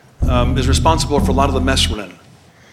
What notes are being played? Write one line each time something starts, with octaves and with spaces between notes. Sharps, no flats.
D1 D#2 B2
E1 G3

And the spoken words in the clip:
um, is responsible for a lot of the mess we're in.